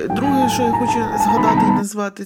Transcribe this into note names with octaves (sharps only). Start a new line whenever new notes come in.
A2 F#3 A3 G5
G#5
A5
G#5
A5
A#5
A5
G#5
A5
A#5
C3 D#3 G3 B3 B5
A#5
A5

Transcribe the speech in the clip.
друге, що я хочу згадати і назвати,